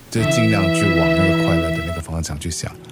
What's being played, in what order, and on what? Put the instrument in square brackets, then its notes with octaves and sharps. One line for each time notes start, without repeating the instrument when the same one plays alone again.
[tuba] E3 [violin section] E5